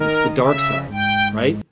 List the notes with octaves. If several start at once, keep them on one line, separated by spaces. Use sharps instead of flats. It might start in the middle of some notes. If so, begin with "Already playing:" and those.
Already playing: D#3 A#4
C#3 E5
G#2 G5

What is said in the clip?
It's the dark side, right?